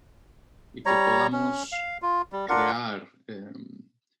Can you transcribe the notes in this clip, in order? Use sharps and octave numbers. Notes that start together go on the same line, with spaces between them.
G3 C#5 A#5
C#4
F5
F4
G3
D4 F4 A#4 F#5